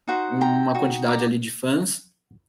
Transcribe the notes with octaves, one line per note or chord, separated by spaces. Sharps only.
D#4 F#4 C5 F#5
G5 A#5
D#4 F#4
A#5 D6